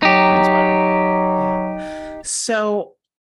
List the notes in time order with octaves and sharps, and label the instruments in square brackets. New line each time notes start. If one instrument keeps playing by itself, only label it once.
[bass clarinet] F#3 [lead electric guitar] D#4 G4